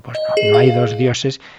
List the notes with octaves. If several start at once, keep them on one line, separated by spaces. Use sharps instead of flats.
D#5
G#4
F5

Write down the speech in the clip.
Pues no, no hay dos dioses